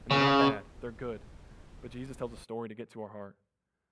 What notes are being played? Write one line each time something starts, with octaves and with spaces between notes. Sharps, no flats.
C#3